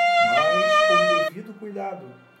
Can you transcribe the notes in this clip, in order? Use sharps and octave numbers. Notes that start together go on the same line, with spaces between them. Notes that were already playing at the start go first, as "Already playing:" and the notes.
Already playing: F5
D#5